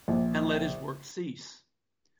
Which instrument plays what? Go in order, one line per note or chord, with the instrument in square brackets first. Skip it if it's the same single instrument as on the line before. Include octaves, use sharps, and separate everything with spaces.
[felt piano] A#1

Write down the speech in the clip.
and let his work cease.